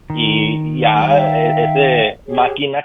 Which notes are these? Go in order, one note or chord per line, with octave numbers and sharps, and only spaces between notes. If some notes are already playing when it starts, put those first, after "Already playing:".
D#3
E5 F5 G5
G4 G#4 C#5